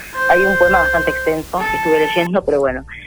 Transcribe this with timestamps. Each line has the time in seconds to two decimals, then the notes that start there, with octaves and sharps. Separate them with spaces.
0.15 C5
1.57 A4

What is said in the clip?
Hay un poema bastante extenso que estuve leyendo, pero bueno,